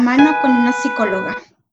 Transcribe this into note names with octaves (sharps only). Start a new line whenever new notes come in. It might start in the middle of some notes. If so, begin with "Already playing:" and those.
B4 G#5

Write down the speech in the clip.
mano con una psicóloga.